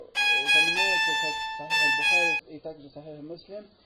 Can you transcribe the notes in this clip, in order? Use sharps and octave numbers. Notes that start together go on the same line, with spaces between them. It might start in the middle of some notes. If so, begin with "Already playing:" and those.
G#5
G#5
A5
A5
G#5